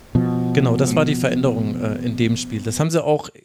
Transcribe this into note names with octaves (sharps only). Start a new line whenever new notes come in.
B2 F3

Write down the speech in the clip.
Mhm. Genau, das war die Veränderung äh, in dem Spiel. Das haben sie auch,